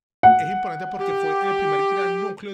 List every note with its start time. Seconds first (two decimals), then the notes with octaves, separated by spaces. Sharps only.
0.23 F#5
1.00 G4